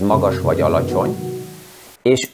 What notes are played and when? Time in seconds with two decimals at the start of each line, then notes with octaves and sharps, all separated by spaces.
0.09 F#2 C#3
0.25 F#2
0.42 C#3 G#3 B3
0.59 F#2
0.75 D#3 F#3 B3
0.91 G#2 F#4
1.07 D#3 F#3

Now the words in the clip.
magas vagy alacsony? És